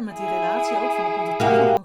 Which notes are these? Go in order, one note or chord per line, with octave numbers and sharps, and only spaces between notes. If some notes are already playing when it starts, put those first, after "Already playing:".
E4 G#4
A#3 F#4 G4